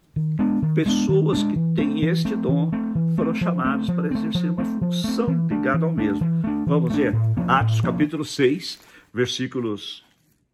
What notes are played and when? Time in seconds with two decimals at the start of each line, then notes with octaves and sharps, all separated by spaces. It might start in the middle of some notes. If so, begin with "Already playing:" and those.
0.16 D#3
0.39 G#3 B3 D4
0.62 D#3
0.86 G#3 B3 D4
1.09 D#3
1.33 G#3 B3 D4
1.56 E3
1.78 A3 C4
2.02 E3
2.25 A3 C4
2.49 E3
2.72 A3 C4
2.95 E3
3.18 A3 C4
3.41 F3
3.65 A3 C4
3.88 F3
4.11 A3 C4
4.35 F3
4.58 A3 C4
4.81 F3
5.04 A3 C4
5.27 E3
5.51 A3 D4
5.74 E3
5.98 A3 D4
6.21 E3
6.44 A3 D4
6.66 E3
6.90 A3 D4
7.13 A2
7.37 F3 A#3 C#4
7.60 A2
7.83 F3 A#3 C#4